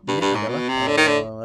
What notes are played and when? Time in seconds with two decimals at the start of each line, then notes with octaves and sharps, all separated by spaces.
0.08 G2
0.21 G2
0.35 G#2
0.48 B2
0.69 C3
0.87 D3
0.97 D#3
1.07 D3